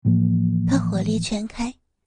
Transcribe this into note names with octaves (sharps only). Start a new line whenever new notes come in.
A1 A2 F3 A#3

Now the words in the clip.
他火力全开，